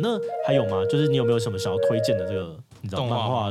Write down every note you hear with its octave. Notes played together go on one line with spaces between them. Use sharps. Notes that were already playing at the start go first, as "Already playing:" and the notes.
Already playing: A#4
F5
D#5
C#5
A#4
A#4
C#5
D#5
C#5
A#4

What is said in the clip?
那还有吗？就是你有没有什么想要推荐的这个你知道漫画？